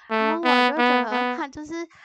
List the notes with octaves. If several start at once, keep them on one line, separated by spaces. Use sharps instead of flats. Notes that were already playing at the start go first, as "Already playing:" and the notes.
A3
B3
B3
B3